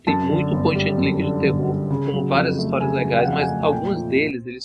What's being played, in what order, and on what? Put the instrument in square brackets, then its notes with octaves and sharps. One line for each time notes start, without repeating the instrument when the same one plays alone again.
[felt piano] F#2 A5
D3
G1
G3
F#2
D3
G1
G3
C#3
F#3
F2
A3
C#3 G#5
F#3
G5
F#5
F2 F5
F#5
G#5
A3
G#5
A#2 G5
F3